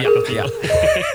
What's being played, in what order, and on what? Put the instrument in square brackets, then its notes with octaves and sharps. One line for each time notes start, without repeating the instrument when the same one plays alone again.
[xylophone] G#4 A#4
[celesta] D#5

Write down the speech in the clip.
Ja, dat ja.